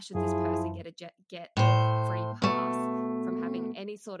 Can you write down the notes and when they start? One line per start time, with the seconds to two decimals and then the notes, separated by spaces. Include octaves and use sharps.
0.15 F#2 F3 E4 G#4
1.57 A2 C5
2.42 B2 A3